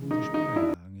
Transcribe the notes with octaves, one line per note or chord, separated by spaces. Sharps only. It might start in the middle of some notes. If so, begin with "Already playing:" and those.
Already playing: C#3 E3 G#3
D#4
D#4
D4 E4